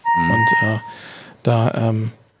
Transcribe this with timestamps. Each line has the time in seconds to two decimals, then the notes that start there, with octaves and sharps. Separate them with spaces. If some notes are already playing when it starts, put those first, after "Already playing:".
0.06 A#5